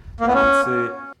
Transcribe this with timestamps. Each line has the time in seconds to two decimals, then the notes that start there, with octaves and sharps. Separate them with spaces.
0.20 A#3
0.27 B3
0.34 C#4